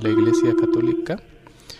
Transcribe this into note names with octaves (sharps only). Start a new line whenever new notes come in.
E4 F4